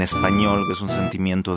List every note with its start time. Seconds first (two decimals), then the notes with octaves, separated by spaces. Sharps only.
0.11 E2 A#2 D4 D6
0.87 B2 E3 A#3 E5